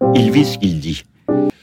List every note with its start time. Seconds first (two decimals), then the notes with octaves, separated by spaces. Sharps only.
0.01 A#2 G3 C4
1.28 C3 G3 D4 G#4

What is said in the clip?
Il vit ce qu'il dit.